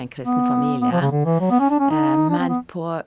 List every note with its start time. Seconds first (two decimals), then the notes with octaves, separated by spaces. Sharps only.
0.23 B3
0.82 B3
0.92 F3
1.01 C#3
1.11 D3
1.26 E3
1.40 F#3
1.51 B3
1.60 C#4
1.70 D4
1.80 C#4
1.90 D#4
2.30 D4
2.39 C4
2.49 B3